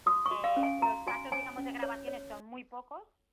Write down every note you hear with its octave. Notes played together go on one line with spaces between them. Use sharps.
F#4 D#6
C#6
F#4
F5
C#4
G#5
F#4 A#5
F#4 G#5
C#5 G#5
C#4
C#5
C#5